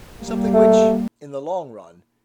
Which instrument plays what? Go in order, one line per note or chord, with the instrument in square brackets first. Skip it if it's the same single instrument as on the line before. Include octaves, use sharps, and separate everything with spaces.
[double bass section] G3 A#3
[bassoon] A3